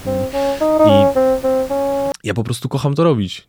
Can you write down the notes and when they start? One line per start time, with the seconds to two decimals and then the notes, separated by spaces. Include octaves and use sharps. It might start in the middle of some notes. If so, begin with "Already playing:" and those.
0.07 C4
0.34 C#4
0.61 D#4
0.79 D#4
0.89 C#4
1.16 C4
1.44 C4
1.70 C#4